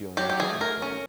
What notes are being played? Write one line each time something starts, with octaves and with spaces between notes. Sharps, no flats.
F#3 G4
G4
G#4
A3
A#4
C#4